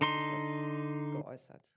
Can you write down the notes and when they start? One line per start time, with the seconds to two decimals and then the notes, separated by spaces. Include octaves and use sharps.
0.01 D3 D#4 C6